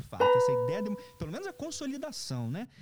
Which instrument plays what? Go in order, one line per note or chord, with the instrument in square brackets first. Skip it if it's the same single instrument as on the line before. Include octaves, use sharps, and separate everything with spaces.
[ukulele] B4 A#5 B5